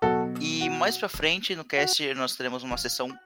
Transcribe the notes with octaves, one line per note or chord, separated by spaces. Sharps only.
B2 F#3 F#4 A4
F#4
F#4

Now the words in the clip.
E mais pra frente no cast nós teremos uma sessão